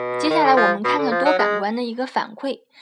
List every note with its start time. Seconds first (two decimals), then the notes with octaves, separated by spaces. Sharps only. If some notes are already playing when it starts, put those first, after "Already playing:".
Already playing: B2
0.30 D#3
0.44 D3
0.57 F3
0.85 B2
0.98 D3
1.11 F3
1.25 F#3
1.39 G#3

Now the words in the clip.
接下来我们看看多感官的一个反馈。